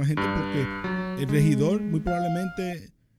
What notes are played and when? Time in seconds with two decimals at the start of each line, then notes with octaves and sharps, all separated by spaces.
0.17 G2
0.84 F#3
1.29 G#3
2.07 F5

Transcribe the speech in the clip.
la gente porque el regidor muy probablemente